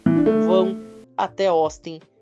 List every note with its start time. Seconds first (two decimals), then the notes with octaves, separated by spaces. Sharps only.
0.06 E3
0.16 D4
0.26 A3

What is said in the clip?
vão até Austin